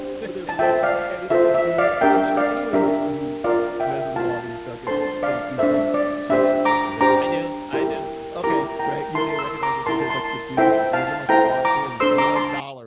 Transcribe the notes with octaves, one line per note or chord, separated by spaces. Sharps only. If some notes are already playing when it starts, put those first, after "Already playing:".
Already playing: D4 G4 C5
A5
F4 A4 C5 E5 G5
D5 F5
F4 A4 C5 E5
E5
D5 F5
D4 G4 A#4 E5 G5
D5 F5
D4 G4 A#4 E5
F4 A#4 D5 F5
E5 G5
F4 A#4 F5 A5
D4 A4 C5 A5 C6
D5 F5
D4 A4 C5 E5
D5
D4 G4 C5 E5
A#5 D6
D4 G4 C5 A#5 D6
E4 G4 A#4
E4 G4 A#4 A#5 D6
G5 A#5
E4 A#4 A5 C6
C6 E6
A#5 D6
E4 A#4 A5 C6
A5 C6
E4 A4 C5 E5 G5
F5 A5
E4 A4 C5 G5 A#5
A#5 D6
D4 A4 C5 C6 E6
A#5 D6
A5 C6